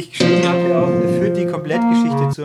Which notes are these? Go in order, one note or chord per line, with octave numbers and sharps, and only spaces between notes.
F3
A#3
C#3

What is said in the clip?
ich geschrieben Genau. habe ja auch, er führt die Komplettgeschichte zu